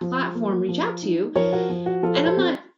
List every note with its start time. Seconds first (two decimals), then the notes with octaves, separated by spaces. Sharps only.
0.01 F3
0.35 A#3
0.69 F3
1.02 D#4
1.36 F3 A#4 C#5
1.53 F#4 A#4
1.69 F3
1.86 F#4
2.03 F3 F4 A4
2.16 C#5
2.25 A4 C5
2.37 C4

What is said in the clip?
platform reach out to you. And I'm not